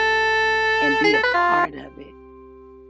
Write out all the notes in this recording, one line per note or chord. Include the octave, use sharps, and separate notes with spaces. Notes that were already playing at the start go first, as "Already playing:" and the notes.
Already playing: A4
G#4
A4
B4
F4